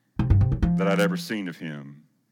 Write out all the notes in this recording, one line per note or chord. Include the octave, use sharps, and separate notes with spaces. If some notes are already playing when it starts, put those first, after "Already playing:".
C3
G2
C3
F#3
F3